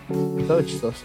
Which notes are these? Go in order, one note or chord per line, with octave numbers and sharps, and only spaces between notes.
D3 F#3 C#4 F#4 A4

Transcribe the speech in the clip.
Estaba chistoso.